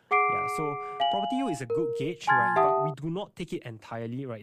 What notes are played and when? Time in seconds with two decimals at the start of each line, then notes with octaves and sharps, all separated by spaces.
0.11 G#4 F#5 D6 C7 D7
1.00 F5 G#5 F#7
1.70 A#4
2.27 G#5 A5 C6 F6 G#6 A6
2.56 G4 E5 F#5 A5 D#6